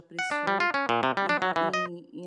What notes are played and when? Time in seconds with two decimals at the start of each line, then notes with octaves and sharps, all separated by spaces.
0.19 F#5
0.31 D4
0.47 G3
0.60 F4
0.74 C#4
0.89 A#2
1.03 C3
1.17 G3
1.29 D4
1.42 F#3
1.56 E3
1.74 D#5